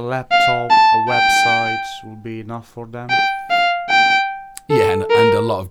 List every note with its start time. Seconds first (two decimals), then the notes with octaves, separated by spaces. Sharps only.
0.31 F5
0.70 A5
1.10 G5
3.10 G5
3.50 F5
3.90 G5
4.71 A4
5.10 A#4